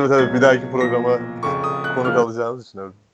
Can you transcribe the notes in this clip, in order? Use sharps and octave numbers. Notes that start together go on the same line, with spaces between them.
C#2 B2 F#3 C#4 G#6
B1 A#2 F3 A#6
F1 F2 C#3 C#6
D#6
F#6
C#3 F3 A#3 F6